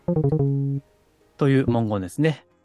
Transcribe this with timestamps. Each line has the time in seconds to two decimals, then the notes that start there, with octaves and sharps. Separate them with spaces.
0.08 F3
0.16 D#3
0.24 C#3
0.32 D#3
0.39 C#3
1.68 A#2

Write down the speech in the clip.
という文言ですね。